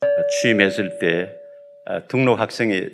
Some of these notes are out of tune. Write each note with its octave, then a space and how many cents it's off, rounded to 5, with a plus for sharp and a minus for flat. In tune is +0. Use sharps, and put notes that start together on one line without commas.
D5 -40